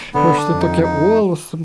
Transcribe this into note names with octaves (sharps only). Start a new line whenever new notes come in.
D3 B3
D4
F2
D#4
D#4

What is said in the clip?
va štai tokie uolus,